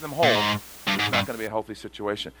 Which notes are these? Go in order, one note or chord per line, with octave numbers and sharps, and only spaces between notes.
A#2
G#2
G2
G#2
G2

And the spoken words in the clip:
them whole, it's not going to be a healthy situation.